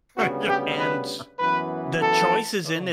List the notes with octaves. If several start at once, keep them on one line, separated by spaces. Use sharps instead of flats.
D2 C#3 G3 B3 F#4
G4
B4
F#2 E3 B3 B4
A4